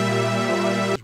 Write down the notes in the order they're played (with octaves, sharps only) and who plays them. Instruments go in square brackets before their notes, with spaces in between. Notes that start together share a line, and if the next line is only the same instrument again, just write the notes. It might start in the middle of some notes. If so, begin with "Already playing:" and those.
Already playing: [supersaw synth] A#2 G3 E5